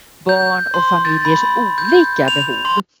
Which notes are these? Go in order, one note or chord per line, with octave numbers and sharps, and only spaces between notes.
G6
C6
A6
B5
G6
F7
C6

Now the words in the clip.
barn och familjers olika behov.